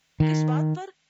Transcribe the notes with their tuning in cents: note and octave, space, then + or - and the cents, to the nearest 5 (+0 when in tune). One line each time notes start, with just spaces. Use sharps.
D#3 -5